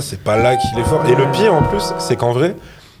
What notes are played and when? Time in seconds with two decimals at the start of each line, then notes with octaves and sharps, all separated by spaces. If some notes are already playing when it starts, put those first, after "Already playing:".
0.33 G5
0.74 E3 F#3 A#4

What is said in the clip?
C'est pas là qu'il est fort. Et le pire en plus, c'est qu'en vrai,